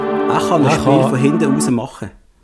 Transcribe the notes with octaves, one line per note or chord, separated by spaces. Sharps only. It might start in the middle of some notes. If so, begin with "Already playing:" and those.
Already playing: D3 A3 D4 G4
A3 D4 F#4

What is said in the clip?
Er kann ein Spiel kann- von hinten raus machen.